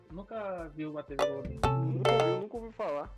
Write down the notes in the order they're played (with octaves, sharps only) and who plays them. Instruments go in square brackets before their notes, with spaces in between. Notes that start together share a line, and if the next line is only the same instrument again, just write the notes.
[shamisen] B4 C#5 D5
[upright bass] D2
[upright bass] C3 [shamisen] C#4 A4
[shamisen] G3 A#3 [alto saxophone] A4
[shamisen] D#3